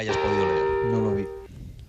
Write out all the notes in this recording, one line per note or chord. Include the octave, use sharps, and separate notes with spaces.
G4 A#4